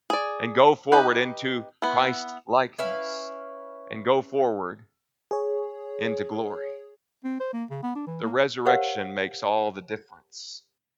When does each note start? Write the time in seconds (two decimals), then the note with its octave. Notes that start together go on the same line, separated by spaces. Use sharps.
0.10 G#4 D5
0.92 D#4 G4 B4
1.82 B3 E4
2.78 C#4 E4 B4 F5
5.31 G#4 C#5
7.24 C4
7.40 C5
7.53 A#3
7.70 C#3
7.83 B3
7.95 D4
8.07 E3
8.23 A#3
8.65 G4 A#4 C5 C#5 F5 F#5